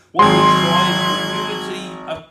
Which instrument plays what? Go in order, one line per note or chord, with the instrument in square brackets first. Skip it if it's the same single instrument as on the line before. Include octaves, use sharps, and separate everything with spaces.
[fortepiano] G#1 G#3 [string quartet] F#3 F#6 G#6 [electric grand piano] C6